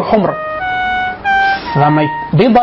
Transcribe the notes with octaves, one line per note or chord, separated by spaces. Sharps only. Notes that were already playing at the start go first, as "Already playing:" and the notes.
D#5
F#5
G5
A#5